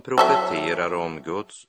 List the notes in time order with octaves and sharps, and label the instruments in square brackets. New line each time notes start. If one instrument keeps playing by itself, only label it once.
[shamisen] F#3 A4 E5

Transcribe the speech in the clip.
profeterar om Guds